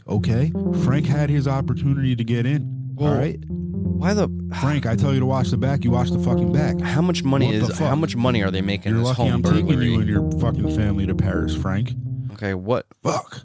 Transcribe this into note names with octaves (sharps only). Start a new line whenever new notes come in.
F2 F3
G3
F3
D#3
C3
D#2 D#3
F2 F3
C3
A#2
C3
C3
D#2 D#3
F2 F3
G2 G3
F2 F3
G2 G3
F2 F3
F2 F3
F2 F3
F3
D#2 D#3
F2 F3
G2 G3
F2 F3
F2 F3
F2 F3
D#2 D#3
F2 F3
D#2 D#3
C3
D#2 D#3
F2 F3
D#2 D#3
C3
A#2
C3